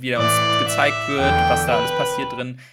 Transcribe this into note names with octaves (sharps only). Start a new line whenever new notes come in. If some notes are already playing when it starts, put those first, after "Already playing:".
A2 E3 D5
E5
E2 D3 G5
B4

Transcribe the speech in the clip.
wie der uns gezeigt wird, was da alles passiert drin.